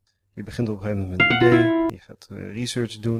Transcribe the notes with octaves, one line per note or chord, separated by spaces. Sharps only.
F5
F#5
F4
E4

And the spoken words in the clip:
Je begint op een gegeven moment met een idee. Je gaat eh, research doen.